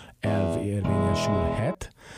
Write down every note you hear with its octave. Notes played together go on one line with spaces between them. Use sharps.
E2
E1 E2 G#3 E4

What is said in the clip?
elv érvényesülhet,